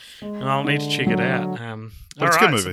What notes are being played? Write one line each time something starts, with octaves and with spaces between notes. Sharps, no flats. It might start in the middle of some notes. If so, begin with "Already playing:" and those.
G#3
D3
F#3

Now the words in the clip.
And I'll need to check it out. Um, But it's a good right, so movie.